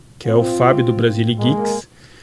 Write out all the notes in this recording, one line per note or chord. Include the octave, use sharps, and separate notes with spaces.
C4 F4
G#3 A#3